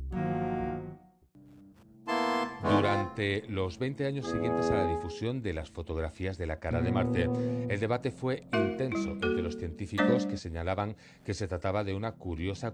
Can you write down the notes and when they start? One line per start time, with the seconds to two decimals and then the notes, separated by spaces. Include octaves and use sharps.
0.12 G1 D#3 F3 F#3 A#3 F#4
2.08 A#3 B3 E4 A5 C6
2.63 D3 E3 G#3 A3 B3
2.83 C4 F4
4.23 E2 G#4
6.71 D#2 A#2 B3
8.53 A3 E4 F#4 A#4 E5
8.92 G3 E4
9.22 A#3 F#4 A4
9.98 G3 A3 D4 C5 D5 D6